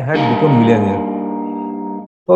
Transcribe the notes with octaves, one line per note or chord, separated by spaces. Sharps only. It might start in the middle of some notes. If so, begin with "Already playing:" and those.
G2 G3 A#3 D#4